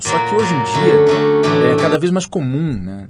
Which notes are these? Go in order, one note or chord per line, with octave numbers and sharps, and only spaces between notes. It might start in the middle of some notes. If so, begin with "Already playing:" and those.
A#2 F#3 A#3
A#2 F#3 A#3
D3 F#3 A3 C#4
D3 F#3 A3 C#4
A2 E3 A3 D4 G4
E3 A3 D4 G4